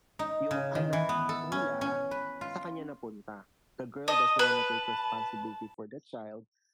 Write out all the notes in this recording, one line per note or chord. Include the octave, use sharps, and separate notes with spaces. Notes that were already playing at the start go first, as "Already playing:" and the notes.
D#4
C#3
D#3
E3
B3
A4
C#4
C#4
B4
F4
D#5 A5 D#6
B4 A5